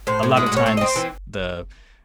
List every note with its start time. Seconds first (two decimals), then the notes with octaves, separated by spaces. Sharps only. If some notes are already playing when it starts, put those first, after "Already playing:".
0.07 A2 C5
0.23 A2
0.36 G#3 E4
0.46 F#4
0.52 A2 C#5
0.66 C4 C#5
0.77 D#5
0.81 C4
0.96 E3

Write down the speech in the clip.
a lot of times the